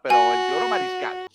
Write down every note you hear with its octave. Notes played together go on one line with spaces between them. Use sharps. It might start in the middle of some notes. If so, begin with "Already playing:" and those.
F#4 G#5